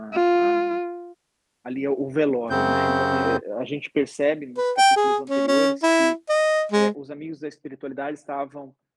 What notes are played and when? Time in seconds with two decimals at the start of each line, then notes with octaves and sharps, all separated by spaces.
0.13 F4
2.50 F#2 C#3 C4 G6
4.57 B4
4.77 G5
4.96 G#4
5.29 C#4
5.47 C#4
5.83 E4
6.29 D#5
6.72 G#3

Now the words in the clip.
a, ali o velório, né? Então é, a gente percebe nos capítulos anteriores que é, os amigos da espiritualidade estavam